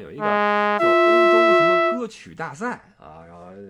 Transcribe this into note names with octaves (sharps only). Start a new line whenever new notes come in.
G#3
F4 E5